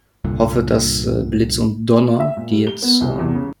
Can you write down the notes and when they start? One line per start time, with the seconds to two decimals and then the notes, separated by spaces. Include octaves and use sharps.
0.24 C2 G2 A#2 D3
2.20 E5
2.36 A#2
2.51 G3
2.67 G7
2.82 B3
3.01 C2
3.19 E2
3.35 C#3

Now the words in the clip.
hoffe, dass äh, Blitz und Donner, die jetzt äh,